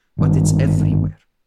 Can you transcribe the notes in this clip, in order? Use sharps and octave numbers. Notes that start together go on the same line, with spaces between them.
G1 D#3